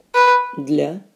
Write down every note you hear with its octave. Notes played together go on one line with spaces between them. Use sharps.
B4